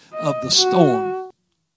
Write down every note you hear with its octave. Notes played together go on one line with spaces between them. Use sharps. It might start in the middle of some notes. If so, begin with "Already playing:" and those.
D#5
F#4